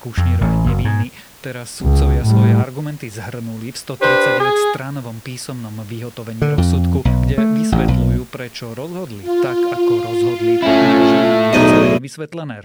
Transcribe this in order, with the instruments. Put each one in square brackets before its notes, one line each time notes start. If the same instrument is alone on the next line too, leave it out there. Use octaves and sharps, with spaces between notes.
[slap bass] F2
A1
F#1
G#2
[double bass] C#2
A2 G3
[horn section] D4 G4 B4 C5
G#4
[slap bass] D3
F2
B1
A3
A1
B1
[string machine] F4
[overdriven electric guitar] A3 E4 [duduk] C#4
[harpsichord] B1 E2 D#5 [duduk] D#4